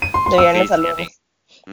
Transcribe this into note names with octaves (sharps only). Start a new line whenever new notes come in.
D#7
C6
C6
E6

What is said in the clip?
de viernes a lunes.